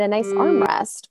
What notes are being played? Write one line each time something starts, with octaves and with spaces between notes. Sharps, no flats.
G3